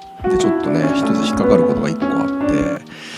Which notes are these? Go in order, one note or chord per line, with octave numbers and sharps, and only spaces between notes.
F#4
E4
D4
C#4
A3
C#4
B3
A3
C#4
D4